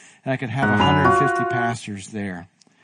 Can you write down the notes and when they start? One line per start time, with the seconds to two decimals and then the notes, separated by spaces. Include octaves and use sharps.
0.63 G#2 F#5
0.79 F#2 B5 F7
1.05 F4 F#4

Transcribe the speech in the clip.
and I could have 150 pastors there.